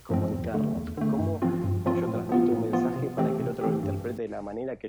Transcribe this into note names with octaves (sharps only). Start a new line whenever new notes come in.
G2 F3 C4
E2
D3 A3
E2
D3 A3
G2
F3 C4 F4
G2
F3 C4 F4
A2
F3 B3 F4
A2
F3 B3 F4
C3
E3 A3 C4 G4
C3
E3 A3 C4 G4
G2